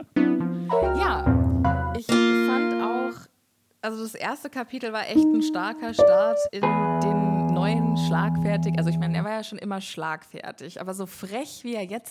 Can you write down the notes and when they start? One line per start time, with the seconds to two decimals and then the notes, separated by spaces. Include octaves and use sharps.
0.16 F#3 B3 C4 D4 E4
0.40 F3
0.69 A#4 C#5 E5 F#5 A#5 B5
0.82 C#2 F#4 G5 A#5 F6
1.26 E2 G2 A#2 F3 C4
1.64 E2 C3 F#3 F5 B5 F#6
2.09 A#3 F4
5.15 D#4
5.99 D5
6.63 E2 G#4 B4